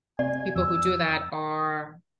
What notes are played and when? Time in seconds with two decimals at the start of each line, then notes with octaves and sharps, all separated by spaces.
0.19 C3 D5 G#5
0.55 F2 E6